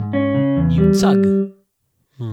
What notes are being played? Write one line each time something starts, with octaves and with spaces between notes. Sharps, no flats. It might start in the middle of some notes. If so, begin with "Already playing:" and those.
Already playing: G#2
C#4
C#3
E2
G3
G3